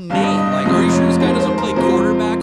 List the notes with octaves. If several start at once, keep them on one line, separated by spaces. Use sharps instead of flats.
G1 G2 G3 F5
D#5
D#5
D#5
F1 F2 C3 F3 G#3 D#5
C#5
D#2 D#3 G#3 C5
C5
A#4
F2 C3 F3 G#3 C5